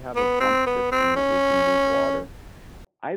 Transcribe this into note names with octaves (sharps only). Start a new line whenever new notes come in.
B3
C4
B3
C4
C#4